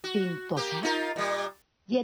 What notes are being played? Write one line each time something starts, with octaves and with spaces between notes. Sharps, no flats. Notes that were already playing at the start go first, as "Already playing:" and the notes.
F#4
A#3 G4
D#4 F4 A#4
A#2 G3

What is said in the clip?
phiên tòa khác. Gia